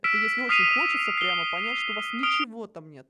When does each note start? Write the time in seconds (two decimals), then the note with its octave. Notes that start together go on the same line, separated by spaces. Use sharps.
0.04 E6 F6 B6 D7 E7
0.49 D#6 F6 B6 C7 D#7 F7
1.18 C7 G7
2.23 D#6 F6 D7 F7 G7